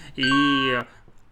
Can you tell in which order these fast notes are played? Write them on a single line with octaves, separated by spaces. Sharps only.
G6 F7 C#6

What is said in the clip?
И